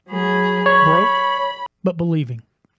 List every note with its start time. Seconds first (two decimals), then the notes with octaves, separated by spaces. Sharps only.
0.10 F#3 G#4 B5
0.66 C#5 B5